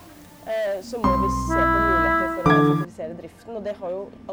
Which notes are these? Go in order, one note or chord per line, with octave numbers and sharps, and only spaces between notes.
B1 G3 C4 C6
E4
D3 E3 D6 G#6